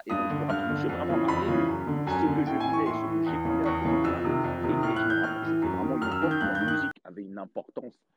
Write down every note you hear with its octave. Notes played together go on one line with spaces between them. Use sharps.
G2 D#6
D3
G2 F6
D3
F2
C#3 E3
F2 B5
C#3 E3
F#2
D3
F#2 G#5
D3
A2 G5
G#5
E3
C#6
A2 C6
E3
E2
C#3 E3
E2 C#6
C#3 E3
F2 E6
C3 D#3
F2
C3 D#3
A2 F6
F#6
E3
G6
A2 F6
E3
F#2
D#3
F#2 F6
E6
D#3
G6
G2 F#6
G6
D#3
F#6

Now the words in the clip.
Et donc, je me, je me suis vraiment rappelé de ce que je vivais et ce que j'écoutais à cette époque-là. Et, et, je me rappelle, c'était vraiment une époque où la musique avait une importance,